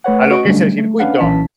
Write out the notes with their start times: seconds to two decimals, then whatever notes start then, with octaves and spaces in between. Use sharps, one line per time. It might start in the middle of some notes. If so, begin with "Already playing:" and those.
0.04 A3 B4 C#5 F#5
0.30 C#4 F#4 D#5 F#5 C#6 D7
0.45 D3 F#3 G3 A3 C#4 D4
0.78 A3
0.99 C#4 D4 B4 F5 F#5
1.20 B1 A#2 E3 C#4 A5 B6